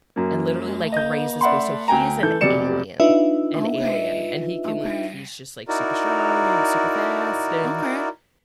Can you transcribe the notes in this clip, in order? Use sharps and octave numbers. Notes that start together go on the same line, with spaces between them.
F#2 A#3
D#5 G6
D5 E5 F#5 B5 C6
D2 G5 G#5 A#5
E3 A4 G6
F1 B1 C3 D5 C#7 E7
D4 D#4 F4 B4 D#5 E5
D#4 E4 F#4 A#4 D5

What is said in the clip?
and literally like raised this baby. So he is an alien, an Okay, alien, and he can. okay. He's just like super strong and super fast, and Okay.